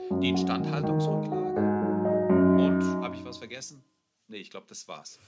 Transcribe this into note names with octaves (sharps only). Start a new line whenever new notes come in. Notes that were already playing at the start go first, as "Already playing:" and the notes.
Already playing: F#4
F#2
F#4
D#3
D#3
G#3
F#4
G#2
F#3
D#4
F#2
D#4